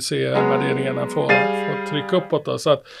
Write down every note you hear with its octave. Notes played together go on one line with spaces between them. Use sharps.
F#3 G#3 B3 G#4
G3 G#4 F5 A6 C7 D#7